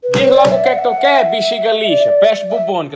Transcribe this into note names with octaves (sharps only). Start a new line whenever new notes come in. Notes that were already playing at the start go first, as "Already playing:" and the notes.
B4
C#5
D5
E5
F#5
E5
F#5
E5
D5
E5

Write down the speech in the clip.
Diz logo o que é que tu quer, bexiga lixa, peste bubônica.